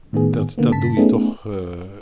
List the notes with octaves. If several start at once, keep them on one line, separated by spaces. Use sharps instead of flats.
A2 D#3 B3 G#4
D3 A#3 B3
G2 C#3 A5 B6
A3 B3 C#4 D#4 G#4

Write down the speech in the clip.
dat, dat doe je toch uh,